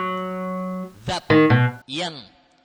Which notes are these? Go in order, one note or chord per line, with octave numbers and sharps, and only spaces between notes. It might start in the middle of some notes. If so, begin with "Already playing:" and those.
Already playing: F#3
D#3
B2